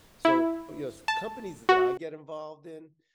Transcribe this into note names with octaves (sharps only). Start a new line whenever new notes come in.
E4
A5
F#4